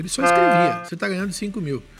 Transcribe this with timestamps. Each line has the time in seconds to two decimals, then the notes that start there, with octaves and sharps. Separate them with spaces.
0.23 F3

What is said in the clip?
Ele só escrevia. Você está ganhando 5 mil.